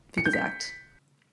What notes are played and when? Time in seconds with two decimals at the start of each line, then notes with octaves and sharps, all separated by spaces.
0.18 C#7
0.26 G6
0.33 B6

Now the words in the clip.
Wie gesagt,